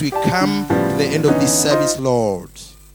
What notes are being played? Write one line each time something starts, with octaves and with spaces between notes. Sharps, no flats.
G4 D5 A5
D3
A2 C#3 F3 G3 B3
D3 E3 B3 C#4 D#4
D#4 F4 C5 D#5